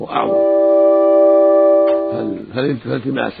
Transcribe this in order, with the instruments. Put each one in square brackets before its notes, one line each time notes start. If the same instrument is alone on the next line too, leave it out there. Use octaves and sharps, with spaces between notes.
[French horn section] E4 G4 D5